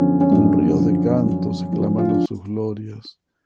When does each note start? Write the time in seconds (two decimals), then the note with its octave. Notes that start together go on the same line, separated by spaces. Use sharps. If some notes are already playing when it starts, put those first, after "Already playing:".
Already playing: F#2 D3 F3 B3 C#4
0.21 C#4
0.31 F#2 D4
0.78 D3 F3
1.25 F#2
1.72 D3 F3
1.98 F4
2.09 D4